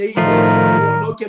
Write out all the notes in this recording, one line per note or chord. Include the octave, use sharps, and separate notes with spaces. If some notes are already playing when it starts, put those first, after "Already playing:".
A2 D#3 F3 A3 F4 A#4